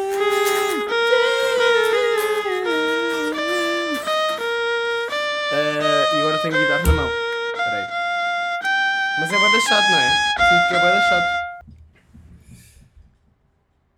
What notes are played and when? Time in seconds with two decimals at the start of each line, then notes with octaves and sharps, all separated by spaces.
0.18 G#4
0.89 A#4
1.59 A#4
1.94 G#4
2.65 A#4
3.34 D5
4.05 D#5
4.40 A#4
5.10 D5
5.81 D#5
6.51 C5
6.86 A#4
7.57 F5
7.91 F5
8.63 G5
9.32 C6
9.68 G#5
10.38 F5
10.73 F5